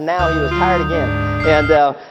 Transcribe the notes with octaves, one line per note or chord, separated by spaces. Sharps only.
D2 E3 D#6 G6
F#3 F4
G#2 D4
D1 F6 C7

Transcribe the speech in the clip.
And now he was tired again. And, uh,